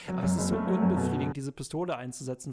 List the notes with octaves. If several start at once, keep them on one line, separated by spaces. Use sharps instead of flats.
F#3
F#2
F#1
A3
F#3
F#2
B2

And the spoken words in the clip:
Aber es ist so unbefriedigend, diese Pistole einzusetzen.